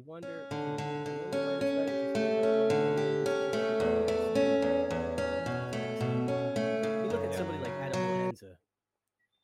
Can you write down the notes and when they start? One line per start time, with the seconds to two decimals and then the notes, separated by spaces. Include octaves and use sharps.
0.23 C#4
0.51 D3
0.78 D3
1.06 D3
1.33 C#4
1.61 C#4
1.87 G4
2.15 A3
2.43 C#4
2.70 D3
2.97 G4
3.26 C#4
3.53 A3
3.80 E2
4.08 A3
4.35 C#4
4.62 E2
4.90 E2
5.18 C#4
5.46 B2
5.73 A3
6.01 B2
6.28 C#4
6.56 A3
6.83 C#3
7.10 F#2
7.37 F#3
7.65 C#3
7.93 F#3